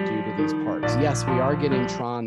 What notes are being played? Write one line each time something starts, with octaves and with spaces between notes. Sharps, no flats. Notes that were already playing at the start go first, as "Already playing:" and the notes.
Already playing: F3 G3
D#3
A#1 D5
F3
G3